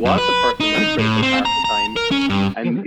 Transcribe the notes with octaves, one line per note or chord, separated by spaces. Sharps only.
F#2
B4
D#4
A2
C4
A#5
A#5
A#4
C#4
G2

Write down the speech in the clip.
was the person with a critical heart at times. And mm-hmm.